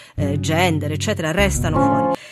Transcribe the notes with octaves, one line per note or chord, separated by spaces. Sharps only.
G2 C#3 F#3
C#2
F#1 B2
A2 D3 F3 C#4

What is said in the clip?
eh, gender, eccetera, restano fuori.